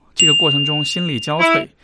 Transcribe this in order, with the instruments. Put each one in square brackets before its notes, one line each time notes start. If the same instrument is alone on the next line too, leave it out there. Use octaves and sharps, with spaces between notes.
[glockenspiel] F7
[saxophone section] E4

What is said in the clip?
这个过程中心力交瘁，